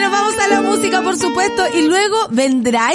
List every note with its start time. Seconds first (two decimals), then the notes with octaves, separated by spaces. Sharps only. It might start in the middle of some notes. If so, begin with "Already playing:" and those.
Already playing: A3 C4 A4
0.50 A#3 D4
1.21 A#4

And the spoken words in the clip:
nos vamos a la música, por supuesto, y luego vendrá